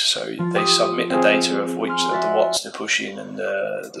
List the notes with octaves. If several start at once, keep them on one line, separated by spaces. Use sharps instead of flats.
F3 F4
G4 D#6
C4 G#4 F5
G#5 C6 F6
F#4 D5 E5